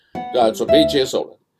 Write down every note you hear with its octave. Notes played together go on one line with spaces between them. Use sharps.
B3 F#5
G3
D2 E5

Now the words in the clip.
对吧？准备接手了。